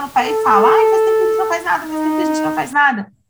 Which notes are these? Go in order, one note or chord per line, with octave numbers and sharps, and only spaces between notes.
A4
D#4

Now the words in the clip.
no pé e fala, ai, faz tempo que a gente não faz nada, faz tempo que a gente não faz nada.